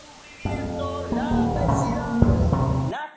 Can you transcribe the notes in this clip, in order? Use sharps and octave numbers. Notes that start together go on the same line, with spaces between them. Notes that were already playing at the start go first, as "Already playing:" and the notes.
F2
A#3
D#1
A1
C3
A#3
E2
C3